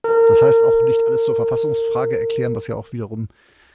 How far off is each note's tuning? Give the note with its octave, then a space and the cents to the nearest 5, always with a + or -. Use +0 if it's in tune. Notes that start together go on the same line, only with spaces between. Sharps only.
A#4 -30